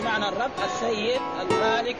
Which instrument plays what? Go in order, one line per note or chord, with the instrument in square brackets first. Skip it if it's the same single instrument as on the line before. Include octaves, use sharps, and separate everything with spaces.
[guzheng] C#5
F#4 A5 C6
B3 C#4 E4
[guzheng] G4 [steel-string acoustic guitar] A4 A#5